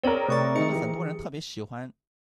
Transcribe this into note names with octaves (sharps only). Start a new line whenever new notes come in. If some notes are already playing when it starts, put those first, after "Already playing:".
C4 C#4 G#4 A#4 C#5 D5
C3 A3 D5 C#6 A6
D#3 D#4 G#4 C#7
E3 G4